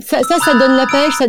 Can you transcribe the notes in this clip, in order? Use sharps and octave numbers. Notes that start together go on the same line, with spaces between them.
E6
A#5 B5 D#6 F#6 G#6 A6
A#5 E6 D7